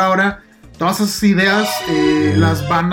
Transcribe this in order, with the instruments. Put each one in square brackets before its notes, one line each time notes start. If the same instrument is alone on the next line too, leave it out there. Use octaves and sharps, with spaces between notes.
[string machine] D#5 F#5 A#5 B5 D6
F#4 B5
G2 G#6
C5 F5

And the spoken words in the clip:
ahora todas esas ideas eh, las van